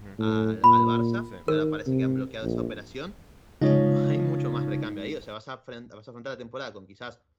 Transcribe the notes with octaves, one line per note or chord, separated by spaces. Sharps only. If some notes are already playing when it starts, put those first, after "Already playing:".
A2
A#2 B5
D#3 A#4
C3
A#1
C#3 F3 G#3 C#4 D#4